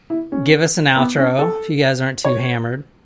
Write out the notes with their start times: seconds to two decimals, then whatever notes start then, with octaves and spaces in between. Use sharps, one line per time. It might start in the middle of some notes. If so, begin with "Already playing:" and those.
0.10 E4
0.32 C#4
0.96 B3
1.17 C#4
1.39 A4
2.25 C#5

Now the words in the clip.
give us an outro if you guys aren't too hammered.